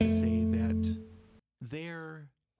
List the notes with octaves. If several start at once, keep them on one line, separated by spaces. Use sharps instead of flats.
F2 A3